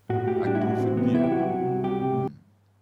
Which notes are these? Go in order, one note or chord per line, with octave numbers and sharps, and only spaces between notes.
A2 F#4
A2 G4
G3 D4
E4
A2 F#4
E3 C4
C3 B3
C2 E4
G4
F#3 F#4
C3
C2
G3 G4
C3